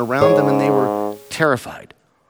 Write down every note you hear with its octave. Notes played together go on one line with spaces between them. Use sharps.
G#2 G#4 C#5